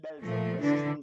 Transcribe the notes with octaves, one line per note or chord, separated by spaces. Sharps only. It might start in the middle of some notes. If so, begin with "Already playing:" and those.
A#2 F3 A3
D3 E3 D4